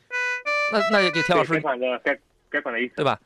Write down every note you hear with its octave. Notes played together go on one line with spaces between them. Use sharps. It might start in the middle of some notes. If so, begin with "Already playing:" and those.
B4
D5
E5
E5
D5
B4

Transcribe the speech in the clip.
那那这个田老师，A 对吧？